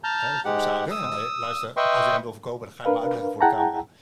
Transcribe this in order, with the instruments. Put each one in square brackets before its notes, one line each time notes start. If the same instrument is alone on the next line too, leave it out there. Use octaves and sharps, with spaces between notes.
[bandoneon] A5 A#5 F6 G6
G#2 G#3 G4 F#5
D#6 E6
B4 D#5 E5 G5 C6 C#6
[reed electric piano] D4 A#4 B4 F5
E4 G#4 F#5 G5 A5 A#5